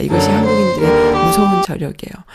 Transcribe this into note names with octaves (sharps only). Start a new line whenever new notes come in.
F#2 D3 F#3 A#3 A4
C5
D#2 D3 G3 A#4
G4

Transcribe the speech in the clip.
이것이 한국인들의 무서운 저력이에요.